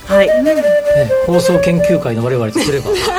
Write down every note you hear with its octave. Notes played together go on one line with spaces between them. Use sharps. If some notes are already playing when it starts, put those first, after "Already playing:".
D5
D#5
D#5
D#5
D5
D5
C5
C5
C5
C#5
D5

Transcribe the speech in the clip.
はい、ね、放送研究会の我々とすれば。